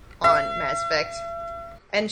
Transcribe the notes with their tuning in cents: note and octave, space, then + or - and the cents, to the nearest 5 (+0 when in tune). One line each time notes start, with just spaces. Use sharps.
E5 +40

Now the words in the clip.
on Mass Effect, and